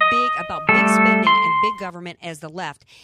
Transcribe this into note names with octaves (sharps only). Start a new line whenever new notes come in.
D#5
G3 A3 A4
C6